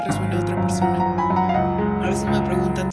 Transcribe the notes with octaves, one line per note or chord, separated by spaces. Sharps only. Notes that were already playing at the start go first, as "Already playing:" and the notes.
Already playing: F5 G#5
G#1
F3
F#2
F3 F#5 A#5
F#5 A#5
F3
G#5 B5
F#2
F#5 A#5
F5
C#2 D#5 F#5
G#3
C#2
C#2
C#2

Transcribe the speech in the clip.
resuene a otra persona. A veces me preguntan